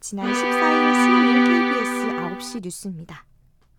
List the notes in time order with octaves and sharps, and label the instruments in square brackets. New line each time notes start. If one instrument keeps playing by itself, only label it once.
[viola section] B3 G4